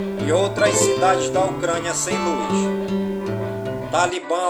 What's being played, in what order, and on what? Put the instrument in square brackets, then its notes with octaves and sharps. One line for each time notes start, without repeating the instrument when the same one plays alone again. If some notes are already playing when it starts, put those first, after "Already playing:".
Already playing: [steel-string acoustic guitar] G3
A2
C3 D5
C5
A4
G4 C5
C3
D3
D3
G3 A4 D5
G3
G3
A2
C3